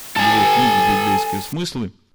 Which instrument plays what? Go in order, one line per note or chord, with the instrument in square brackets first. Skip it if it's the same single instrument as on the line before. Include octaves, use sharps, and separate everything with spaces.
[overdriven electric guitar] A4 G#5